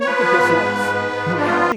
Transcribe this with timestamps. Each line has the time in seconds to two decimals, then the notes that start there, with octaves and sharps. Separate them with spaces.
0.01 C#5
0.07 F3 B4
0.24 B3
0.42 G#2
0.60 G#2
0.77 G#2
0.94 B3
1.12 G#2
1.29 F3
1.37 D4
1.46 B3 F4